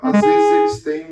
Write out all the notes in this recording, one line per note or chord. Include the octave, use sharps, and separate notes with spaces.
C4
G#3
G#4